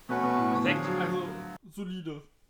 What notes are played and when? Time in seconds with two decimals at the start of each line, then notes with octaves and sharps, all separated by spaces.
0.09 B2 A3 C#4 F#4 B4
0.23 B2
0.37 A2
0.52 B2
0.65 D3 D4 G#4 C#5 F5
0.74 F3
0.84 F#3